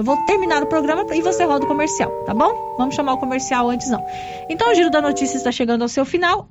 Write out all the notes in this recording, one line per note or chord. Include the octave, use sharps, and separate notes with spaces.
E4 A5
A4 C#5
E4
A4 C#5
G4 A#5
A#4 D5
G4 A5
A#4 D5
G4 G5
A#4 C#5 F#5
G4 F#5
A#4 C#5
D4 F5
G4 B4